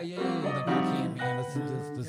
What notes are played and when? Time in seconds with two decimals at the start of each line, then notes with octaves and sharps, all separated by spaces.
0.16 G3 A#3 C4 F#4
0.42 F#3 D5 D#5
0.67 F3 G3 C4 D#4 E4 F#4
1.19 B4 F#5 G5 F#6 A#6
1.56 D3